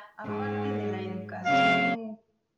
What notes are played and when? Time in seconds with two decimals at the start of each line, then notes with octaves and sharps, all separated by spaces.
0.24 G#2
1.46 C#3 F#3 C4 F5